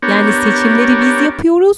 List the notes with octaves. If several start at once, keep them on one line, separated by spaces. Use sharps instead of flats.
B3 D4 G4 A#4 C#5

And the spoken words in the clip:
Yani seçimleri biz yapıyoruz.